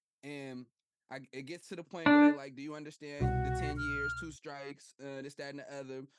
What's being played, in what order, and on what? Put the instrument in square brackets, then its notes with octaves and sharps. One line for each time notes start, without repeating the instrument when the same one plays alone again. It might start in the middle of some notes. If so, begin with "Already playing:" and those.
[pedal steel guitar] D4
[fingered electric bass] C2 B2 [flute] F#4
[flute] F6